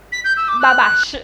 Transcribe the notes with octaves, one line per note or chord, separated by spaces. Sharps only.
B6
G6
E6
D6
F#6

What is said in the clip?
Babbage.